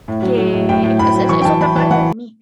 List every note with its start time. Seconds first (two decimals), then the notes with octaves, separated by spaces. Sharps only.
0.08 A2
0.22 F#3
0.38 F#3
0.53 A2
0.69 A2 G5
0.84 A2
0.99 A2 B5
1.14 F#3
1.29 E3 C#6
1.41 G5
1.44 E3 A5
1.61 E3 B5
1.76 E3 A5
1.91 E3 F#5